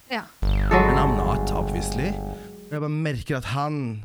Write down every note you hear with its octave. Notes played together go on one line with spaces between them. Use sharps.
G1
F#3 G#3 A4